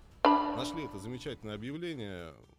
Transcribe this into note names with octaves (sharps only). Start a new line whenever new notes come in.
D4 B5